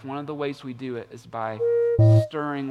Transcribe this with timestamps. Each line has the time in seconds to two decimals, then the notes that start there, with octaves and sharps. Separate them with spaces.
1.59 A#4
1.99 A2 D#5